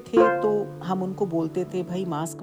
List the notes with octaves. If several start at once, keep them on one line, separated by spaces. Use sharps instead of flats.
F4 C5